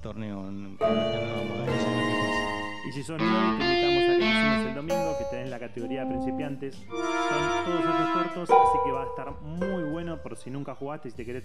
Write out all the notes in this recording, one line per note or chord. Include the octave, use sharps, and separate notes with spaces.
A#2 C#3 G#3 A3 A4 D5 E5
G#2 A#3 D#4 E4 B4 A#5 C6
A2
F4
A3
C#4
C4
E4 F4 A#4 D6
E4 F4 E5
A#4 B4 G5 B5
C5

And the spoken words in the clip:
torneo con esta nueva modalidad. Vamos a ver qué pasa. Y si sos nuevo, te invitamos a que te sumes el domingo, que tenés la categoría de principiantes. Son todos hoyos cortos, así que va a estar muy bueno por si nunca jugaste y si te querés